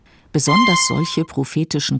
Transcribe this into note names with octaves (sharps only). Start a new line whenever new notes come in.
C6